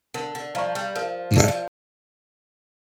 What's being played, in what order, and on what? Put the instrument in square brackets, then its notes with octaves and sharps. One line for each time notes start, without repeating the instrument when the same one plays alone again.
[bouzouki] D3 [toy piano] A#4
[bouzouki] D3
[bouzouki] F3 [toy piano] D5 F5 A#5 C#6
[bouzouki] G3
[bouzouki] F3 [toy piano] A#4
[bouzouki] E3 [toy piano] D5 A5
[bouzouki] F3